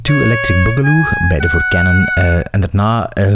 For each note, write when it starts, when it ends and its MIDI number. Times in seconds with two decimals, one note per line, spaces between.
0.08 0.76 73
0.84 1.31 80
1.41 2.42 78